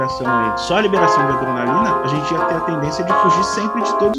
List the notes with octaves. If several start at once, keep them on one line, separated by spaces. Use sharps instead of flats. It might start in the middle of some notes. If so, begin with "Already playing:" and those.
Already playing: F3 C4
A#3 F4
F3 G#3 E4 G#4
G4
F3 C4 F4 G4
G#4
G#4
F3 A#3 E4
G#3 C#4 F4
G#3 C#4 E4 G4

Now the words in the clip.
ação aí, só a liberação de adrenalina, a gente ia ter a tendência de fugir sempre de todos